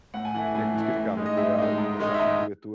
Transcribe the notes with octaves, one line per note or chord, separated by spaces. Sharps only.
A2 F#5
G#5
E3 A3 E4 F#5
A2 G#5
E3 A3 E4
A2
G#3 D#4
D#5
A2 E5
G#3 D#4
G#2
D#3 G#3 D#4
E5
G#2 D#5